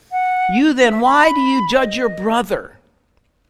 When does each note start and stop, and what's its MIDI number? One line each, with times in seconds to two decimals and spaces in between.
0.12 0.56 78
0.85 1.02 76
1.04 1.71 83
1.75 2.40 75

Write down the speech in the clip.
You then, why do you judge your brother?